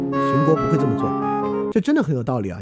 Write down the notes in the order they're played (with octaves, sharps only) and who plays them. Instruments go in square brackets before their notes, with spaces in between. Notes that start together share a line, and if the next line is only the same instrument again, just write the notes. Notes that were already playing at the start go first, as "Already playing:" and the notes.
Already playing: [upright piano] C#3 F3
[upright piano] C#3 [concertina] C#5
[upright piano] G#3
[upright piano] G#3 [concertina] E5
[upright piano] C#3 [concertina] F4
[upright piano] G#3 [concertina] G4
[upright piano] G#3 [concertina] G#4
[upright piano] G#3 [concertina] C5
[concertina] A#4